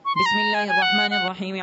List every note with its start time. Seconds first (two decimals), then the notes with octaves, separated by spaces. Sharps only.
0.05 C#6
0.15 C6
0.26 A#5
0.54 G#5
0.68 G#5
0.82 F#5
1.11 F#5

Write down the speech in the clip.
بسم الله الرحمن الرحيم.